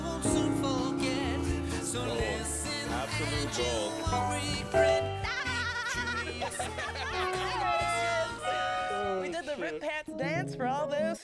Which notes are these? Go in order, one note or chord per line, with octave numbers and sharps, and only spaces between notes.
C#3 F3 D#4
B3
G4 E5
F#4 C5
G#5 E6
A#4
D#5 F#5
D#4
E3
C#3
B3
C#5
G#3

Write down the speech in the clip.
won't soon forget. So oh, listen, absolute and you gold. won't regret. We did the rip pants dance for all those